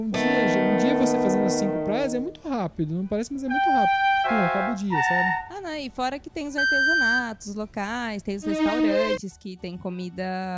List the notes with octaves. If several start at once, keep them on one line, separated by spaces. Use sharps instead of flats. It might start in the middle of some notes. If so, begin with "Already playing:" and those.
D#3 A3 B3
G5
F#4 C5 E5 F5 G5 G#5
F#5 A5 A#5
G6
D#4
C5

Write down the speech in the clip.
Um dia, um dia você fazendo as cinco praias é muito rápido, não parece, mas é muito rápido. Pum, acaba o dia, sabe? Ah, não, e fora que tem os artesanatos locais, tem os restaurantes que tem comida